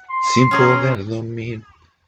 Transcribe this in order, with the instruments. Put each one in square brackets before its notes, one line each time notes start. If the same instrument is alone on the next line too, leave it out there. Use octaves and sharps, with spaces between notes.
[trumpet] C6
[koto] C#4 G#4 A#4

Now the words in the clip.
sin poder dormir.